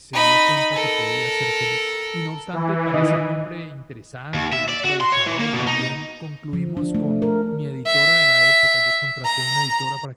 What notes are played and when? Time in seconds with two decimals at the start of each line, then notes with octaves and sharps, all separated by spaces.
0.13 D#4 B5
0.73 A4 A#4
2.53 E3
2.94 D#3 D#5
4.34 D#2
4.53 E5
4.68 D5
4.84 F#4
5.01 C6
5.12 C#5
5.27 E3
5.39 A#3
5.53 B2
5.67 D#4
6.53 F3
6.77 D4
6.95 A3
7.22 A#4
7.87 E5
9.25 A#5